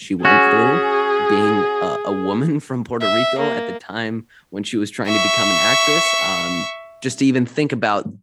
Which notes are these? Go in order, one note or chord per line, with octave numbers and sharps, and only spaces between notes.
C#4 F#4 G#4
E5
A#3
E5 C#6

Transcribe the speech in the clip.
she went through being a, a woman from Puerto Rico at the time when she was trying to become an actress, um, just to even think about